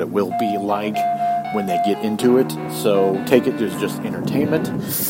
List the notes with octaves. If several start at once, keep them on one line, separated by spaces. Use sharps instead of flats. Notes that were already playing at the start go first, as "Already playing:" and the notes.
Already playing: A#2 F#3 A#3
F5
D2 D3 G#3 D#5
F5
F5
F#5
F5
G#4
D#2 D#3 A#3 F#4
F#4
F4
B3
D4
D4
F#2 D3 G#3 B3
B3